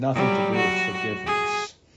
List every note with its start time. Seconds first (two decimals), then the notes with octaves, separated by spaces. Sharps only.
0.14 F#3 G3
0.56 F#4
1.26 G#4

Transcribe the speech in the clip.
nothing to do with forgiveness.